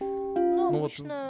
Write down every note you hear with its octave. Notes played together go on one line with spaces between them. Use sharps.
C#4 G4 G5
C#4 F4 F5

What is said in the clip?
Ну, Ну, обычно...